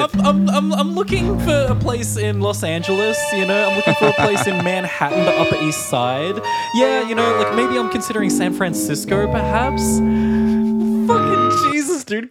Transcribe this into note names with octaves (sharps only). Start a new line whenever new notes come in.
G3
A#1
G#2
D5 A5
E4 F#4 D5 D#5 C#6 D#6
G#2
A#5
A3
G#2
F#4
G1
G#2
D2 C#3 B4 D#5 A5
A3 G4
G#2 D3 F4 A4 D#5 D#6